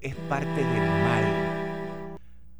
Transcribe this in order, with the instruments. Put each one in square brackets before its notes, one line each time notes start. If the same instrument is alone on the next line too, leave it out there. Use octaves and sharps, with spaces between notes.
[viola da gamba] E3 G3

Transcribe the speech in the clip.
es parte del mal